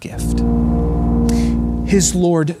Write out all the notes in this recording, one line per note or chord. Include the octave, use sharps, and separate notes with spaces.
A#1 D#2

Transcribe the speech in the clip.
gift. His Lord